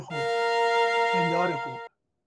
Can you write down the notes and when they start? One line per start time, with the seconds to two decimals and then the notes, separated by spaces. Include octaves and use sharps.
0.12 A#4 F5